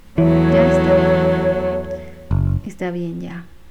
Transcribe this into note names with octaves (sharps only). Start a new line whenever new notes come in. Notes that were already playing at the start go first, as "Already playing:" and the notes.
E2 E3 F#3 A3 C#5
F#1